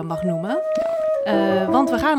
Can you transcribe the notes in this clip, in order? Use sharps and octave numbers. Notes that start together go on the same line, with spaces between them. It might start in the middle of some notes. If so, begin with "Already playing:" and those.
Already playing: G4
D#5
E5
D#5
D#5
E5
D#5
C#5
E4 B4
G4 C#5
E5
E4 D#5
E4 E5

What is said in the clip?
mag noemen. Ja. Want we gaan